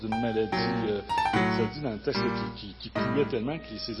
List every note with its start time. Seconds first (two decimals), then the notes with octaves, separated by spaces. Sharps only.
0.12 G5
0.52 A#2 F#3 G5
1.09 A#5
1.18 A5
1.25 G5
1.33 A2 F#3 F#5
2.15 A#2 G3
2.95 A2 G3 D#5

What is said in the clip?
d'une maladie. Euh, ça dit dans le texte qui, puait tellement que ses